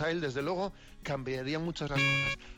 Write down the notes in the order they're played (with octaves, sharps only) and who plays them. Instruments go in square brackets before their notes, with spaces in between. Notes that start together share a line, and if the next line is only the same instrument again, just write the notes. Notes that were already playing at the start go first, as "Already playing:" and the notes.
[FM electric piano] C#3 [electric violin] C#5 D7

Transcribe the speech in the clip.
a él, desde luego, cambiarían muchas las cosas,